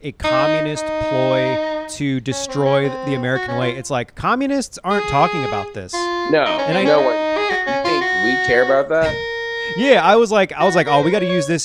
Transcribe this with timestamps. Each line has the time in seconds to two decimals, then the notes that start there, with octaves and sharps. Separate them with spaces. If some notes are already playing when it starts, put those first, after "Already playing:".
0.24 D#4
0.76 D#4
2.31 C#4
2.49 C4
2.65 C#4
2.83 C4
3.35 F#4
3.48 C#4
3.61 F4
4.90 G#4
5.94 F4
6.46 D#4
6.58 C#4
6.71 C4
6.85 C#4
6.98 D#4
7.37 G#4
7.50 F#4
7.67 C#4
7.84 F4
8.01 F#4
9.05 A#4
10.60 F#4
10.86 A#4
10.95 C5
11.03 A#4
11.12 C#5
11.29 C#5